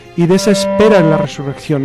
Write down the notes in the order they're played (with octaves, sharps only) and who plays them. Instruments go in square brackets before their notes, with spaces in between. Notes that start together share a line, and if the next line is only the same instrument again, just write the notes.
[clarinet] G3